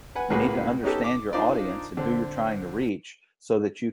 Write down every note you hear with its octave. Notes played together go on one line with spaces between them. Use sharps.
B4 F#5 G#5
C#2 A2 A#3 F#4 G#4 B4
B3 C#4 D#4 G4 A4
D6
D4 D#4 F4 A#4 C5 D5
D3 C4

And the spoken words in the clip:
You need to understand your audience and who you're trying to reach so that you